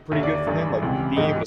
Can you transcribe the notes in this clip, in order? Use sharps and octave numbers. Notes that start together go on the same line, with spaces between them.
D#2 D3 E5
D5
D5
A1 G2 E3
C#2 C3 E3
A#1 G#2 E3 D#5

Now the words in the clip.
pretty good for him, like being able to